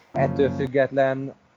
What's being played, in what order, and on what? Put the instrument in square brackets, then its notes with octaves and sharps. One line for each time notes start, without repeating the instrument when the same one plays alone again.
[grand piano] F#2 C#3 F3 A#3 C#4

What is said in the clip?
Ettől független